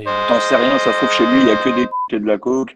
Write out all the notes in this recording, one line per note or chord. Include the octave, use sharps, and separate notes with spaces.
C5 D#5